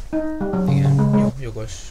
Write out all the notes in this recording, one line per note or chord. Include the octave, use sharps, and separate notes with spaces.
D#4
G3
F#3
C#3
C#3
G#3
G#3